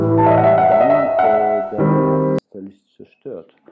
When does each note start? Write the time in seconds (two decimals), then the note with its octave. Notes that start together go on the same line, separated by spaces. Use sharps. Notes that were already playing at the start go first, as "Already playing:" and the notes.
Already playing: A2 E3 G3
0.18 A5
0.26 E5
0.30 D#5
0.37 F#5
0.44 E5
0.58 F#5
0.72 E5
0.81 D#5
0.90 E5
1.19 F#5
1.24 E5
1.78 D#3 G3 C4